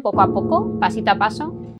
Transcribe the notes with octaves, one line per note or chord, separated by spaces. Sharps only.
D#1 A#1 F2 A2 A3 G#4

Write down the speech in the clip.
poco a poco, pasito a paso.